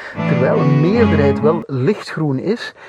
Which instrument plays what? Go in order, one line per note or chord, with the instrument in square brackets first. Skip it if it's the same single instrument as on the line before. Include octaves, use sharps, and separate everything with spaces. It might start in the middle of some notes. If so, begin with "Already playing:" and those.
[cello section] A2 E3 A3 D4
E3 B3 F#4
F#2 C#3 G#3 C#4 G#4
A2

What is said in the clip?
Terwijl een meerderheid wel lichtgroen is.